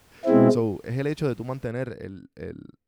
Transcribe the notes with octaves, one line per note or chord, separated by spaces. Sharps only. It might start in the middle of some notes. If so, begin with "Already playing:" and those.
B2 G#3 C4 E4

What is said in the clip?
so, es el hecho de tú mantener el,